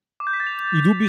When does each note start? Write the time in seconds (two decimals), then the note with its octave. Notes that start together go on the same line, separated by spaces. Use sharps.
0.20 D6
0.27 G6
0.33 B6
0.40 A6
0.47 F7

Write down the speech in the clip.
I dubbi